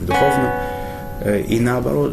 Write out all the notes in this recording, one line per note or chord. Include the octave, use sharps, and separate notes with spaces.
B3 C#4